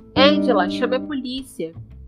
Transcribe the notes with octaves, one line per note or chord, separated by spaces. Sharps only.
G3 D4 D#4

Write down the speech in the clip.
Angela, chame a polícia.